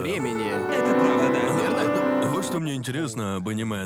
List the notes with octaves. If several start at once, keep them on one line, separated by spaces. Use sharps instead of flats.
G1 A4
A4
F#2 D3 G3
F#4
G1 D4
B3
C4
F#2 D3 G3
C4
G1 E4
F#2 D3 G3
G1 D4
D4
F#2 D3 G3
C4
C2
B2 G3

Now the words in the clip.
времени. Это правда, да. Верно? А Вот что мне интересно об аниме.